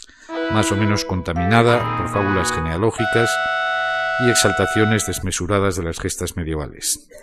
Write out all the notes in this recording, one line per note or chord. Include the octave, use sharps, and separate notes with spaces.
E4 B4
G4 A4 F5
A#2 D#3 C4 D#4 G#4 B5 E6
F#4 B4 G#5 C#6 D#6
E5 F#5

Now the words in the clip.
más o menos contaminada por fábulas genealógicas y exaltaciones desmesuradas de las gestas medievales.